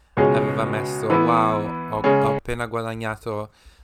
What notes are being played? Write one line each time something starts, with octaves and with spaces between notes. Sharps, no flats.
C#2 B2 G#3 C#4 G#4
E3 B3 E4
C#3 G#3 C#4 G#4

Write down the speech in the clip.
aveva messo wow ho, ho appena guadagnato